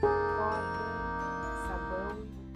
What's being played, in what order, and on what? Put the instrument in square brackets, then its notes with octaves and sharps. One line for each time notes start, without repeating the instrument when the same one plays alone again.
[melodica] A#3 D#4 [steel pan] G#4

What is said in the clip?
corda, sabão,